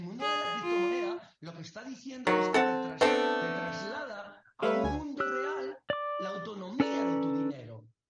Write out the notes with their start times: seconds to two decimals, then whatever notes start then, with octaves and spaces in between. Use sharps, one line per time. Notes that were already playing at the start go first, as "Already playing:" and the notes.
0.21 G#4
0.63 F4
2.27 D#3 F#3
2.54 C4 A4 F#5 A5
3.01 A3 B3 C4 D4 A4
4.62 G3 A3 B4 C#5 E5 F5
4.84 D2 G#5
5.20 G4 E6 F#6
5.90 D5 D6
6.80 C#4 A4 B4 D5 A#5